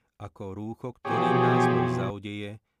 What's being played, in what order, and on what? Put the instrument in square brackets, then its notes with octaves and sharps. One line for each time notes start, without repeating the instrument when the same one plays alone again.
[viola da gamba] B2 E3 F3 [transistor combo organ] G4 G#4 C#5